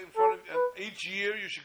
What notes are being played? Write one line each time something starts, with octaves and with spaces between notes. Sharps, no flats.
A4
B4